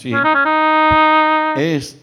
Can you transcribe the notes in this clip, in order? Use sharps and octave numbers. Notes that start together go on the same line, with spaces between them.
C#4
D#4
C#4
D#4